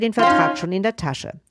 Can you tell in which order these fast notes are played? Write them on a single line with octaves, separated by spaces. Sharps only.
F4 C4 C#4 D#4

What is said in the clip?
den Vertrag schon in der Tasche.